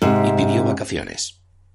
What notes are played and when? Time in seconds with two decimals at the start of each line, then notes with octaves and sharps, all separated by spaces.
0.02 G#2 C3